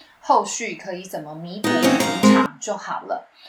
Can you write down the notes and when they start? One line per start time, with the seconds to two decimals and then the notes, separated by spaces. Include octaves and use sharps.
1.64 B3 D#4
1.82 E3 A#3 C4 C#4 D#4
2.00 F#2 F3 F5 A#5
2.23 G#3 C4 A#4